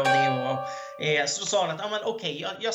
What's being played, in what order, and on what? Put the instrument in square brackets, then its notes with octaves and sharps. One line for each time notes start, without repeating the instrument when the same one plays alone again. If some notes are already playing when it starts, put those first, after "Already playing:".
[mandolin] C#5 D5 G5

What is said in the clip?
Och det var, eh, så sa han att, ah, okej, okay, jag, jag